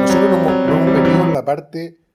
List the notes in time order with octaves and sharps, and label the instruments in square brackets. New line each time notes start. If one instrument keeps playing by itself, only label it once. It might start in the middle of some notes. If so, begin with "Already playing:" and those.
Already playing: [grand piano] G3 [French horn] C4
[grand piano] F#3
F#3
E3
G3
F#3
E3
F#3